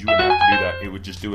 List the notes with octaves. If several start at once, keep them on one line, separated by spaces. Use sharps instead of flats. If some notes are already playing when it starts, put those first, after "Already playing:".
E5
F#4
G#5
G#5
C5